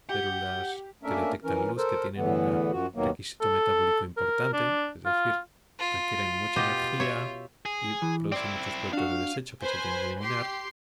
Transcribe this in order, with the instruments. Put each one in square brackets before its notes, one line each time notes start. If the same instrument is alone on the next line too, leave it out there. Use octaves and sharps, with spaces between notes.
[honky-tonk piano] G4 [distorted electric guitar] F#5 [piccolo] G6
[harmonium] A3 A#3 C#4 D4 A#4 E5
E3 C#4 A#4
A4 A#4 C5
E2 A2 D3 E3 B3
F#2 F3 F#4
D#2 B2 D#3 F#3 A#3
[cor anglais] A4
A#4
D4
F4
[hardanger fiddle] F4
[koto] B2 G4 D#5
C#5 E5
[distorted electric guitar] G#4
[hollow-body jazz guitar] E3
[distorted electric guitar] C4 E4 [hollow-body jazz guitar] D5
[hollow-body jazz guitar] D4 F#4 [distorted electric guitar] F5
[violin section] B4 C5 G#5
G4 C6 C7